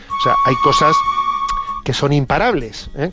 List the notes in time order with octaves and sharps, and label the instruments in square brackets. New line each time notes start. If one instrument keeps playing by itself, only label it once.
[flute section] C#6 D6